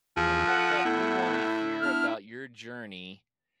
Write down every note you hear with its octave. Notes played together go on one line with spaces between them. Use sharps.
E2 F3 G#4
A4 F#5
A2 B3 E4 A4 F#5
B3 D4 F6